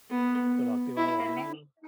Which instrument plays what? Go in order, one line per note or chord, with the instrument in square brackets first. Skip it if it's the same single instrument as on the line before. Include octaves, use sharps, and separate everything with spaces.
[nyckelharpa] B3
E4